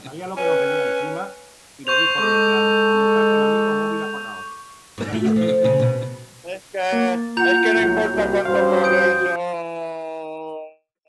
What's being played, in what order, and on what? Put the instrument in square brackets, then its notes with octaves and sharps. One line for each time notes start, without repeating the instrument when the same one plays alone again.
[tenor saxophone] C#4 [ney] B4
[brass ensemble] C5 [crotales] C#6 G6 F7
[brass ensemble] G#3 A4 [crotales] C#6 D6
[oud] G#2
A3
F3
C#3
B2
[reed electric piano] A#3 A6
[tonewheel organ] F4 F#5 [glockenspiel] A#5 G6 F7
[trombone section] B1 A2 F#3
[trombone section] C2 [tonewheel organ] F#4
[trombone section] G2 C#4 C5 [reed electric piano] F5
[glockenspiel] D#6 G6 D7